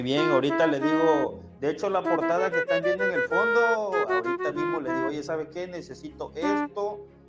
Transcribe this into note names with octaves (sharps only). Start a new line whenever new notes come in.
F4
E4
D#4
E4
E4
A4
B4
C#5
D5
B4
B4
A#4
G#4
F#4
F4
F#4
F4
E4
D4